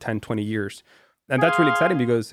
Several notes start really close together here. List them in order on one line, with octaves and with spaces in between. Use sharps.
G#4 F5 G#5 C6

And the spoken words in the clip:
10, 20 years. And that's really exciting because